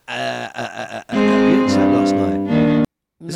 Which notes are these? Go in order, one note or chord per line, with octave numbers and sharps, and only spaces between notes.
G#3 C4
G2
D#3 A#3 D4